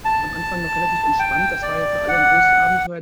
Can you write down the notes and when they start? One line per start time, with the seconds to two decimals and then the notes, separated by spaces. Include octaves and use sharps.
0.05 A5
1.19 G5
1.62 D5
2.09 F#5